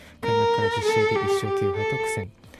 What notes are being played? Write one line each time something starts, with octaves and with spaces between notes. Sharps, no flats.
A#4
A4
G4
G4
A4